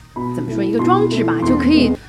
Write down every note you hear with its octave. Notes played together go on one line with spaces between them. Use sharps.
B2 B5
A3 E4
B2 C6
A3 E4
E2 C6
C3 G#3 B3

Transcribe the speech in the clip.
怎么说一个装置吧，就可以